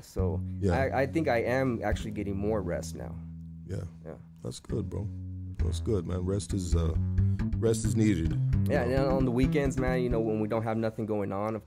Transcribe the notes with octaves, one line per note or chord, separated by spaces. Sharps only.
F#2
F#2
E2
F#2
E2
F#2
E2
F#2
G2
A2
G2
A2
B2
D#3
C3
G2
E3
D#3
F#3
E3
E3
E3
D#3
E3
D#3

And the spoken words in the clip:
So Yeah. I, I think I am actually getting more rest now. yeah, Yeah. That's good, bro. That's good, man. Rest is uh, rest is needed. Yeah, know. and on the weekends, man, you know, when we don't have nothing going on, of